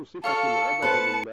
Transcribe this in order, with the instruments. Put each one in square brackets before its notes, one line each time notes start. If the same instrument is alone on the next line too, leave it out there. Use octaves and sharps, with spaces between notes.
[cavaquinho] F4 C#5 F5 [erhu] A4 [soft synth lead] C#7
[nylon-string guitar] B3 A4 C5 [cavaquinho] B4 [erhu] A5